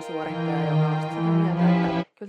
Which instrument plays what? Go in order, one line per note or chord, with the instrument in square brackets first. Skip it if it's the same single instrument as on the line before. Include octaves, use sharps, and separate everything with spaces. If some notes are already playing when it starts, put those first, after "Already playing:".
Already playing: [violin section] F4 A#4 D#5 G5
[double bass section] E3
D#3
E3
[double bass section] F3 [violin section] C#4 E4 G4 B4